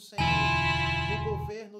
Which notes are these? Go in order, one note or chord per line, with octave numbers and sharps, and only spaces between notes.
E1 D2 E3 E4 F4 G#5